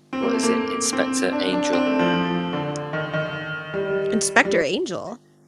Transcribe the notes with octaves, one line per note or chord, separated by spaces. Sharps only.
C4
A#3
A3
A#3
C4
D4
D4
C4
A3
F3
F3
D3
D#3
D#3
G3
G3